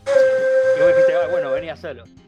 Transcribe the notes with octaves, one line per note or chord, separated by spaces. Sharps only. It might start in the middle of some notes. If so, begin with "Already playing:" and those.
C#5
C5